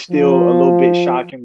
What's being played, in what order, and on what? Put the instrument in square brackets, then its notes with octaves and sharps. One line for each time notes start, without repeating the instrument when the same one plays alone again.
[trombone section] F3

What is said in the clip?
still a little bit shocking